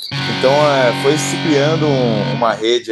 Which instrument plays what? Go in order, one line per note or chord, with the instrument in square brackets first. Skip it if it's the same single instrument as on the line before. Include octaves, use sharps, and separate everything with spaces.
[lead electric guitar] C#3 F#3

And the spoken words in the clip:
Então, é, foi se criando um, uma rede